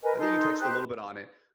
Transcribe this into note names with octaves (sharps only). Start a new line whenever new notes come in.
A#4 B4 D#5 G#5
D#4 A4 C6
G4 C5 F#6